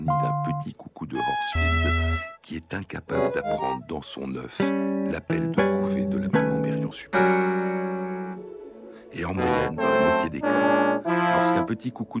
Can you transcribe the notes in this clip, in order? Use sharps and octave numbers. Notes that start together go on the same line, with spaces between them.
D3 F5 C6
G#5
E2 E5
C3 F#3 G3 C#4 G#4 B4
B4
D2 D#3 G#3 F5
G4 A#5
G3 C#4
E3
F#2 G3 B4 C#5 D5 G#5
D#3 A3 C#4 B4 G#5
F#3 G3 C#4 F#4 A#4
D#2 B2
F#2 A3 C4 A4 C5
A#2 G#3 C#4 D4
F3 E4